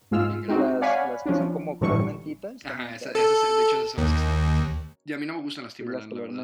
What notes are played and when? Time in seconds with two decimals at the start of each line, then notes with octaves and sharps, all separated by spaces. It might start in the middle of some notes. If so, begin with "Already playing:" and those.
0.11 G#2 G#3 F4 E6 F6
0.48 G#3 C4 D#4 F#4
0.81 C#5 D5 F5 F#5 G#5 B5
1.26 F3 C#4 D4
1.81 G1 A2 D3 E3 G3 C#6
3.15 A4
3.98 D#2